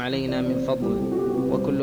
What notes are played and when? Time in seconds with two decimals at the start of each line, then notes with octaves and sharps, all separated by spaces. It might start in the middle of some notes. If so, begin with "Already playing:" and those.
0.10 E3
0.28 C3 D5
0.46 C3 C5
0.63 B3 C5
0.82 G3 G4
0.99 C3 A4
1.11 F#4
1.17 B3 G4
1.35 C3 B4
1.52 G3 C5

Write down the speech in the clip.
علينا من فضل وكل